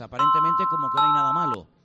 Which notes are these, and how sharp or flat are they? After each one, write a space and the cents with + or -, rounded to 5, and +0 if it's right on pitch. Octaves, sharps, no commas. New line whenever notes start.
C6 +0 E6 +0
A5 -15 E6 +0